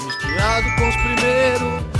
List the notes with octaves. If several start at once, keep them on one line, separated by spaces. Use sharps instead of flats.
E6 A6
A5 B6
E6
C#7
A5
E6 D7
A5 E7
E6 E7
A5 E7
E6
A5
E6